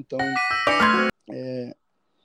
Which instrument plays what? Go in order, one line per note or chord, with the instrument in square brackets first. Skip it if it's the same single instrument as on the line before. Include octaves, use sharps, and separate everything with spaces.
[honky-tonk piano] F#5 [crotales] A#6
[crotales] D6 B6 D#7
[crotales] E6 [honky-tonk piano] G6
[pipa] E3 D5 [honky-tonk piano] D4 D6 G6 [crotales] A#6 C#7 F7
[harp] A3 [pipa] B4 D5 C6 [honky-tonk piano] F6 G#6
[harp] C4 F#4